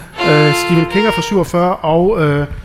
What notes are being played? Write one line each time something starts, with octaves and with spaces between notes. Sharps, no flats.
F4 A4
A#4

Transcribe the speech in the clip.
øh, Stephen King er fra 47, og øh,